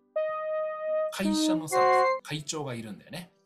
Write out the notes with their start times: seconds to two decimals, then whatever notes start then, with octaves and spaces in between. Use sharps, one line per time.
0.16 D#5
1.24 D#4
1.72 F#4 C5 C7